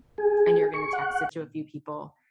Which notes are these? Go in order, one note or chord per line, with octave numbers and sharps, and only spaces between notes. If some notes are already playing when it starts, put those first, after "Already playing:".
G#4
C#6
F#5